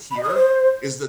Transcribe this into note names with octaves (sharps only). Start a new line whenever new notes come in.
B5
D#5
D#6
C#5
C5